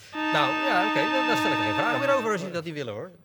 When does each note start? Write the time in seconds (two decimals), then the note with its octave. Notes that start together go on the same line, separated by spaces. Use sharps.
0.14 D#4 A5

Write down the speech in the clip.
Nou, ja, oké. Dan, dan stel ik er geen vragen meer over als jullie dat niet willen, hoor.